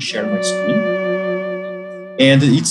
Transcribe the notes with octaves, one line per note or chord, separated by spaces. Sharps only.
F#3 D5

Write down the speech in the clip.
share my screen. And it's